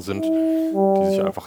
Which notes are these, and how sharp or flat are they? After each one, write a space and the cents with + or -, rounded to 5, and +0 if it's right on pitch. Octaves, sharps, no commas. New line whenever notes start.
E4 -40
G3 -15